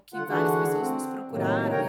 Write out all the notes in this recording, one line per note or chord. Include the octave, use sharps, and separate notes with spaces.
D3 F4 F#5
D3 E3 D4 F#4 G#4 F#5
C4
A2 C3 D#3 F#3 A#3
G#2 D3 A#4 C#5 G5 A#5